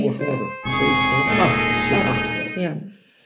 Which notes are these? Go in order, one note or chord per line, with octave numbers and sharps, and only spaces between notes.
C5
E1 C3 C4 G#4 C#6
E1 A#2 G#3 D#4 A4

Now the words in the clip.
jonger geworden. Zeven geworden? Acht. Acht. Ze is acht geworden. Ja.